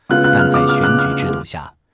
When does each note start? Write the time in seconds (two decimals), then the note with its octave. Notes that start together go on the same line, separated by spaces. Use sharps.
0.09 C#3 G#3 B3 F4 F#6
0.24 F#6
0.39 F6
0.54 D6
0.69 F6
0.84 F#6
0.99 F6
1.29 G#3